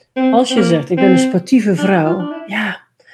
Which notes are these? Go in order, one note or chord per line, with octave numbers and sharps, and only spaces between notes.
C4
C4
A#3
C4
D4
F4
D4
E4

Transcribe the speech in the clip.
Als je zegt, ik ben een sportieve vrouw, ja,